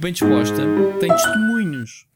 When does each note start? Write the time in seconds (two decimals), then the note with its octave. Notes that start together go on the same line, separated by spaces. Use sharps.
0.21 G#2
0.77 G3
1.09 E5
1.24 F#6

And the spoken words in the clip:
bem disposta, tem testemunhos